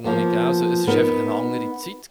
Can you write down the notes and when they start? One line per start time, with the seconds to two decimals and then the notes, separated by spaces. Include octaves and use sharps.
0.04 F3 A#3 B3
0.87 B3 D#4 A#4 B4